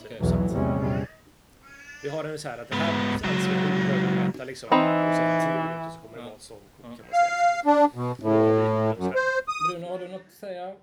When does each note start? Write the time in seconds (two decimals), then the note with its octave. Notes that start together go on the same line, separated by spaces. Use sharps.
0.20 B1 E2 E3 F#3
0.51 A#1 E2 C3 G3 G#3 C#4
2.72 G#2 B3
3.24 C#2 F#3
4.71 E3 C4 D#4 B5
7.12 F5
7.66 D4
7.95 B2
8.22 A2
8.98 F#2
9.15 C5
9.48 D#6